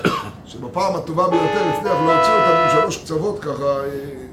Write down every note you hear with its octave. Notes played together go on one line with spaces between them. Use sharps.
D4 G#4 A4
F4 B4
E5